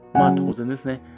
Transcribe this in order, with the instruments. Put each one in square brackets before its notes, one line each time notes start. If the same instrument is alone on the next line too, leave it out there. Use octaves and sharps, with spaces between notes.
[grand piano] C#3 F#3 F#5 G#5